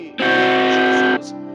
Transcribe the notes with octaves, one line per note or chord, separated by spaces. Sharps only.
C4 F#4